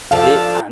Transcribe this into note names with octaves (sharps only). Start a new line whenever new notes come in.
F3 D4 A4 F5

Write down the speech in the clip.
et un